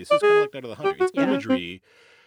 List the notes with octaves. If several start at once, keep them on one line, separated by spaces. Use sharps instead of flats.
D5
G#4
G4
F#4
C#4
C4
C#4
C4